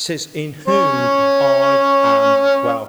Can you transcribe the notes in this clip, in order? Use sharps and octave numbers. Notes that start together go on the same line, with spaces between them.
C#4 C#5